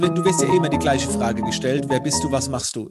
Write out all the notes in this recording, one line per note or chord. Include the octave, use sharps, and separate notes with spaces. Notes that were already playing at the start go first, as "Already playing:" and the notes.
E3 D#6
A#5
C#3
A#5
E2 A5
G#3
E3 A5
C#3
A5
E2 A#5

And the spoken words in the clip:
du wirst ja eh immer die gleiche Frage gestellt, wer bist du, was machst du?